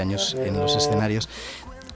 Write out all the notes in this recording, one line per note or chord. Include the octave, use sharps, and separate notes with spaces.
G3
C3
F3
D3